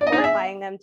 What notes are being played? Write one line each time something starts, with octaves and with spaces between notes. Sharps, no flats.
D5
D#5
D#4
G#4
E5